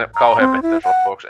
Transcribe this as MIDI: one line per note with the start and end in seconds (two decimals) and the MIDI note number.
0.15 0.38 82
0.40 0.60 60
0.62 0.78 64
0.84 1.07 78